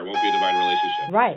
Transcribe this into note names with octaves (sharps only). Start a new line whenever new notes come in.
G#5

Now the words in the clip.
It won't be a divine relationship. Right.